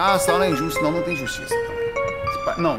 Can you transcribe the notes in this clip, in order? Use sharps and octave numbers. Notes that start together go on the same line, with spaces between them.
C#5
G#4
E6
C5
D#7
F#6
A#4
C#5
C#5
D6
D6